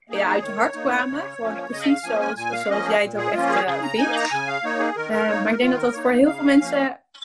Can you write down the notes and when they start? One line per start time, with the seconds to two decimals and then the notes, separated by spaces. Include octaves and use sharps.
0.10 A#3 D#4 G#4
0.26 G#4
0.42 D#3 C#5
0.74 A#3 D#4
1.07 C#3
1.40 F3 A#3 C#4
1.71 C#3 D#5
1.88 F5
2.04 F3 A#3 C#4 G#5
2.21 G#5
2.36 A#2 G#5
2.52 F5
2.69 F3 A#3 C#4 D#5
2.85 G#4
3.01 A#2
3.18 G#4
3.34 F3 A#3 C#4 F4
3.50 G#4
3.66 C#3 G#4
3.83 A#5
3.98 A#3 D#4 G#5
4.15 A#5
4.31 C#3 G#5
4.48 F5
4.64 A#3 D#4 C#5
4.79 G#4
4.96 D#3 A#4
5.13 A#4
5.28 A#3 D#4 C#5
5.44 A#4
5.61 D#3 F4
5.77 A#4
5.93 A#3 D#4 C#5
6.26 C#3 F5
6.58 F3 A#3 C#4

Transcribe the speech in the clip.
ja, uit je hart kwamen. Gewoon precies zoals, zoals jij het ook echt uh, vindt. Ehm, maar ik denk dat dat voor heel veel mensen